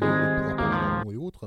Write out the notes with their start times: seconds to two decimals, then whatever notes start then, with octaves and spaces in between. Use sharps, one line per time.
0.02 D#3 G3 G#3 C4 D#4 G#4
0.58 D#2 D#3 G#3 A#3
0.72 F3